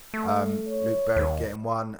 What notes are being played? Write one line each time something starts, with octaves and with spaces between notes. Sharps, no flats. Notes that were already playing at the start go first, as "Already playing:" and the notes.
A3
C#5
D#2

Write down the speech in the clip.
Um, Luke Berwick getting one.